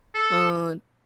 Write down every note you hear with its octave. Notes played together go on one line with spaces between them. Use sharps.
A4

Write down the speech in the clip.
嗯、